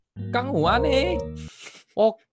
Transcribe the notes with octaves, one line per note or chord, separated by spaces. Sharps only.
G#2 F#3 A#3
C#2 C3 F#3 A#3 D#5
A#4
C5
C#5
A#4
D#2 D#3 A#3